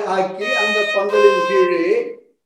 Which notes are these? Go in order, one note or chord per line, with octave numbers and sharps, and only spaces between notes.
D#5
C5